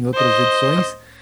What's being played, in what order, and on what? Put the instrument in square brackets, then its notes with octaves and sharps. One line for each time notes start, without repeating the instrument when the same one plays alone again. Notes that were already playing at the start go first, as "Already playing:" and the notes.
[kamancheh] C5 D#5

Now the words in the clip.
em outras edições,